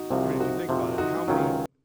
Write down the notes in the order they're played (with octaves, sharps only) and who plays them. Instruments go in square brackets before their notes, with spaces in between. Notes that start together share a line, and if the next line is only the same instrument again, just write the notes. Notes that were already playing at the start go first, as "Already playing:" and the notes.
Already playing: [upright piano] D#4 F#4
[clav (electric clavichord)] C2 C3 F3
[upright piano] D#4 F#4
[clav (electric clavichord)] F2 C3 F3
[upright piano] D#4 F#4
[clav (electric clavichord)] C#2 C3 D#3 F#3 [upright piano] C#4 F4